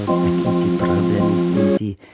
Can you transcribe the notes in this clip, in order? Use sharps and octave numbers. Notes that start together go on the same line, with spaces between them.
F3 G#3 C4 F4
F3 G#3 C4 F4
F3 G#3 C4 F4
F3 G#3 C4 F4
G3 C#4 F4 G#4 C#5